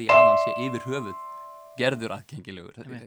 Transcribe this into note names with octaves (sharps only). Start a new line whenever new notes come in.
D5 E5 C6 C7 E7